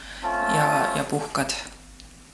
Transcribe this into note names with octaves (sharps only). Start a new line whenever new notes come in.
A3 C4 C#4 F4 A5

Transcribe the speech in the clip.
ja, ja puhkad?